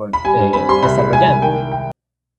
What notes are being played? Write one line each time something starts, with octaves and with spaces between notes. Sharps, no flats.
B5
G3 G#5
G2
C4 B5
G3 C6
C2 B5
G#3
C2 G#5
C2
D#3 G5
D#3
G5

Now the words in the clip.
eh, desarrollando.